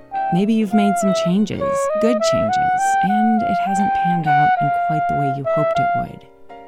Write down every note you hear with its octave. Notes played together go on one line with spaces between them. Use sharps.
G5
F5
E5
C#5
D#5
E5
F#5
G5
F#5
F5
G5
F#5
F5
E5
F5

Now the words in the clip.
Maybe you've made some changes, good changes, and it hasn't panned out in quite the way you hoped it would.